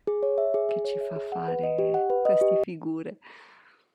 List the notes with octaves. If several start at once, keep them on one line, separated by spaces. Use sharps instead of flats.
G#4
C#5
E5
G#4
G#4
C#5
E5
G#4
F#5
B4
D#5
G4
F#5
B4
D#5
G4